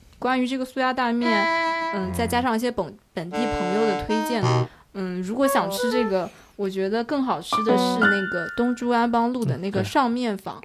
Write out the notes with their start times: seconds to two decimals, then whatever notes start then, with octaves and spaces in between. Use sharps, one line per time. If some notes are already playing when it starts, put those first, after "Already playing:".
1.23 E4
2.01 F2
3.33 D3
4.10 D#4
4.42 D#2 B2
5.43 C#5
5.60 G3
5.78 B4
5.91 A4
7.53 D6
7.68 F#3 B3
8.02 F6 F#6 A6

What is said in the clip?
关于这个素鸭大面，嗯，再加上一些本本地朋友的推荐，嗯，如果想吃这个，我觉得更好吃的是那个东珠安邦路的那个上面坊。